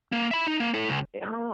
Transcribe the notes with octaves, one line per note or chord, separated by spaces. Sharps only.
A#3
E5 B5
D#4
A#3
E4 A4
C#2